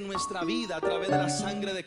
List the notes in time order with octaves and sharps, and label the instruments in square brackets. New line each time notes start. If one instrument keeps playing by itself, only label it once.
[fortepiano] C#6
[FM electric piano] E4
A#5
[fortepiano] G4 A#4 D5
[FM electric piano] C#3 D4 [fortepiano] C#5 D5 F#5
[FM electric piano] G#3